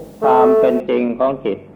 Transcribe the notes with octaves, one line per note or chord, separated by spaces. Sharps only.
A3